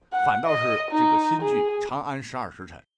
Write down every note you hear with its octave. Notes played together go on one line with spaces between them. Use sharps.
F#5
D#5
D#4
G#4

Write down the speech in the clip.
反倒是这个新剧《长安十二时辰》，